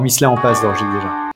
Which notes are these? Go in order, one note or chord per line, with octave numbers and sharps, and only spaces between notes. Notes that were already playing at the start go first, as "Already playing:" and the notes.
G#4
F#4
D4
C5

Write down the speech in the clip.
mis cela en place d'ores déjà.